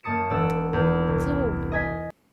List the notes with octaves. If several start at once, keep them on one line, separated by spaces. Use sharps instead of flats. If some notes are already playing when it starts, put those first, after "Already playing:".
F#2 A#3 A5 D#6 C#7 E7
E1 D5 F#5 E6
E2
C2
D#5 G#5 B6